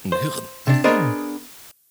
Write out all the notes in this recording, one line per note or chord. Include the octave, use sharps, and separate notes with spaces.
C5
C3 D4
B3 D4 G#4 A#4 C5 D#5